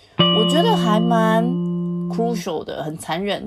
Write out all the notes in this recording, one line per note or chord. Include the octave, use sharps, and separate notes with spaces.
F3 D5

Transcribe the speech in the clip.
我觉得还蛮 crucial 的，很残忍。